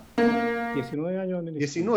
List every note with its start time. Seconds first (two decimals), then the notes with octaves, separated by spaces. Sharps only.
0.18 A#3